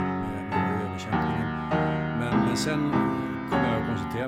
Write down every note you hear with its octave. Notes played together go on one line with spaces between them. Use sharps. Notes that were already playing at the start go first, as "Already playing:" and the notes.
Already playing: F#2 C#3 F#3
F#2 C#3 F#3 A5
D#2 D#3 F#3
D#2 D#3 F#3 D#5
C#2 C3 E3
C#2 C3 E3
D#2 C#3 F#3 C#5